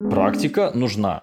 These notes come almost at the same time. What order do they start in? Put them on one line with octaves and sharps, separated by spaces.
G#3 B3 C#4 D4